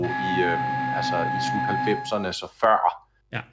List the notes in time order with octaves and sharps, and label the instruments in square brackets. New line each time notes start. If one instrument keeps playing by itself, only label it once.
[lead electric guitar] B1 C3 [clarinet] G#5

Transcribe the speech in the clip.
jo i, øh, altså, i slut 90'erne, så før, Ja.